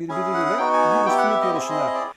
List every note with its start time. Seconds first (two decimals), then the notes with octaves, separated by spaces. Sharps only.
0.09 C#4 E4 G#4 G#5
0.34 F#5
0.46 F#5
0.57 B3 D#4 F#4 G5
0.73 G#5
0.90 G#5
1.06 B3 E4 G4 G5
1.18 F#5
1.30 E5
1.42 D#5
1.54 C4 E4 G#4 E5
1.70 D#5
1.87 D#5
1.94 D5